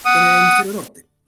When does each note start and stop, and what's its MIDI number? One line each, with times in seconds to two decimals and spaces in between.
0.05 0.60 78
0.05 0.60 87